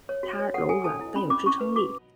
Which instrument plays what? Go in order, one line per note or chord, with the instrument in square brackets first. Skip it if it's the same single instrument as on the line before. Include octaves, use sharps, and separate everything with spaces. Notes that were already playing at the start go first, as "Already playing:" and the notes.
[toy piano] C#5
F#4
C#5
A4 F#5
A4 G#5
A4 A5
E4
C#4 B5
C#4 D6
C#4 C#6
B4
F#4 D6